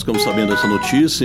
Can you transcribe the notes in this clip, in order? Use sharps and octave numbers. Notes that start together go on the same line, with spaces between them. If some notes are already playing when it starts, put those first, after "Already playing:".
G#4
D#5
B4
B5
F#4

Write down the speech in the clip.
ficamos sabendo dessa notícia,